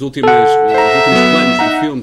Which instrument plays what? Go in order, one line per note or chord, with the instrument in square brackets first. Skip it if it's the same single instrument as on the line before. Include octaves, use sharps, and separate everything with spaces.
[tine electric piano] A4 F#5
[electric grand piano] C5 A#5 [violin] E5
[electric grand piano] F#3 B3
D#4 F#5 A#5